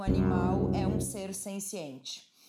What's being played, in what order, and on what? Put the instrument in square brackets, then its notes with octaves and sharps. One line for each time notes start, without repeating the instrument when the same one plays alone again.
[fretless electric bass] C2 F#2